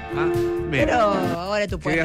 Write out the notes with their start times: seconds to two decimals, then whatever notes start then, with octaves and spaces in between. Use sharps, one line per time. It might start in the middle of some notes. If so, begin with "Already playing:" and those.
Already playing: A2 F3 A3
0.10 F4
0.78 D#4
1.12 F3 A3 C4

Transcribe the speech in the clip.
¿ah? Mira, Pero ahora tú puedes.